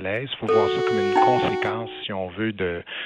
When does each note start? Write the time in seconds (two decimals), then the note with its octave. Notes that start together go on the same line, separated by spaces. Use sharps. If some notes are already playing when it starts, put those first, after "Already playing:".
0.49 F#4 A4
1.16 D#4 G5